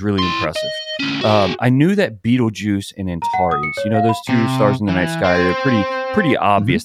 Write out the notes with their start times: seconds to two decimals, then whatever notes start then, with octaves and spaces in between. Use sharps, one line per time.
0.18 E4 C6
0.56 D#5
1.00 D2 C#4
1.21 F#4 G#4
3.22 A#5
3.34 F#5
3.51 D#6
3.63 C#7
3.77 C#5
3.94 F5
4.09 B5
4.29 C3
4.89 E3
5.24 C4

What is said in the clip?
really impressive. Um, I knew that Betelgeuse and Antares, you know, those two stars in the night sky, they're pretty pretty Mm-hmm. obvious.